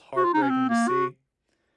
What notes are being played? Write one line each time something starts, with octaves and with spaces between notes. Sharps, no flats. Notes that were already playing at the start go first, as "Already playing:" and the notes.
F#4
F4
D#4
C#4
C4
A#3
F#4